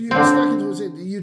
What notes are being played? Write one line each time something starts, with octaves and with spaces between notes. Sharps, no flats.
D3 C4